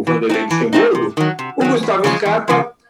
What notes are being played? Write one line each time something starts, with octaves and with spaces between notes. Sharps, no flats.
E3
A3 C4 D#4
E3
A3 C4 D#4
C3
D#3 F#3
C3
D#3 F#3
E2
C#3 F3 G#3
E2
C#3 F3 G#3